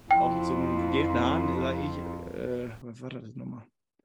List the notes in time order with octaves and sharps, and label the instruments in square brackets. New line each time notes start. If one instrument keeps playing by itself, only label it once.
[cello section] F2 [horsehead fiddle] E4 [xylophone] G5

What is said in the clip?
Auch mit so einem gegelten Haaren, sage ich. Äh, was war das nochmal?